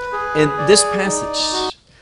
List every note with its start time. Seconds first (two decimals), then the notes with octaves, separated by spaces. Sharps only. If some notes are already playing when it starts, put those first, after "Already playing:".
Already playing: B4
0.13 G#4
0.58 D5
1.05 D#4
1.52 F#4